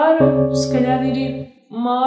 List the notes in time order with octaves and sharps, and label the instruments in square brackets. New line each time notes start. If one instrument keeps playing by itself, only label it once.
[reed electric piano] D2 C#3 C4 G#4 C#5 D5